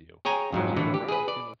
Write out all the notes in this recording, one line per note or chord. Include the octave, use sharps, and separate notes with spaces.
G#4 C#5 G5 G#5 A#5
F2 G#2 F#3
A2 D3 E3
G4
G#4 B4
D5